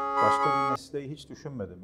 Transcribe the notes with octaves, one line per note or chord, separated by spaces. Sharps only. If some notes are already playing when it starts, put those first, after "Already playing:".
Already playing: C#4 G#4
B5
C#6